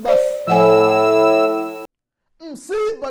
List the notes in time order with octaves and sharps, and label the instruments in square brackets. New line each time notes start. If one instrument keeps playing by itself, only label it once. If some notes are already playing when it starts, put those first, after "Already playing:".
[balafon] C5 D5
[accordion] A2 E6 [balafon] F3 F#5 G#5